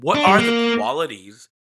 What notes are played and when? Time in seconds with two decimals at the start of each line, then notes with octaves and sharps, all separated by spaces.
0.15 D4
0.27 G3
0.39 A#3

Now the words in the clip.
What are the qualities